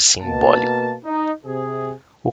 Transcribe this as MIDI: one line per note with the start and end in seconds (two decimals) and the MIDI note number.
0.23 0.96 47
0.23 0.96 58
0.23 0.96 81
1.05 1.32 63
1.45 1.91 48
1.45 1.91 68